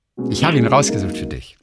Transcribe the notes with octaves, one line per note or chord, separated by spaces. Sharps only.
B2 G#3 C#4 F#4
B2 G#3 C#4 F#4
F#3 A#3 D#4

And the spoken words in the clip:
Ich habe ihn rausgesucht für dich.